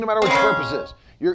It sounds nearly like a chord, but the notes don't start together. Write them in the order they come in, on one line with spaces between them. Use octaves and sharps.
C4 G#3 C#3 C#4